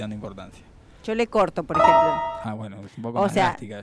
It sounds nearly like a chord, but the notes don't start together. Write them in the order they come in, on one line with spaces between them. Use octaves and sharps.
D#6 E5 A#5